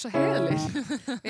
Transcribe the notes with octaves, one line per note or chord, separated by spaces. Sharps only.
C#3 C#4 E4
D#3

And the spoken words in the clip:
svo heiðalir. Við